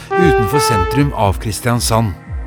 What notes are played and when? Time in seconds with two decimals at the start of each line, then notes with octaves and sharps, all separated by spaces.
0.11 G4
0.53 A4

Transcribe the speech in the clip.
utenfor sentrum av Kristiansand.